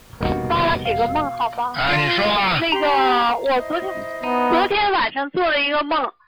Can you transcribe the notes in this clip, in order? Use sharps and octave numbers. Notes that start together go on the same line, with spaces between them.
F1 E2 B2 G3 A#3 D#4 F#4
F5
F4
G4 A#5 C6
E4 C5 D#5
B3 D#4